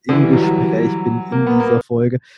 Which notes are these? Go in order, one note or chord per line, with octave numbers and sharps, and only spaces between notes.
D3
E3
G3
F#3
F#3
A#3
B3
A#3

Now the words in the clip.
im Gespräch bin in dieser Folge.